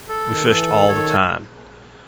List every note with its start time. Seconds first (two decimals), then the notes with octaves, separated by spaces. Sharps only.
0.09 A4
0.28 D#3
0.49 E3 A4
0.68 D#3
0.88 D#3 C#5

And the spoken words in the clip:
We fished all the time.